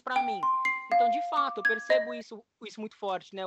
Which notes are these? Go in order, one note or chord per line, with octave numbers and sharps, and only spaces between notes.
G5
C6
C7
F5
D6
G#6
D#5